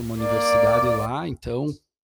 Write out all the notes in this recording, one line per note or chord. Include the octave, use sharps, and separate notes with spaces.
A#3 D5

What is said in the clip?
uma universidade lá, então